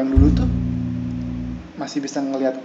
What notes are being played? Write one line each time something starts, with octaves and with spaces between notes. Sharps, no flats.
A#1 E2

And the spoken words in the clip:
yang dulu tuh masih bisa ngelihat